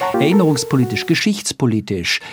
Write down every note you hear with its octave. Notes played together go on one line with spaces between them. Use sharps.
C#5 F#5 A5 A#5 C#6
A#3 F4 G4
A4 A#4
F#4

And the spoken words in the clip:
erinnerungspolitisch, geschichtspolitisch,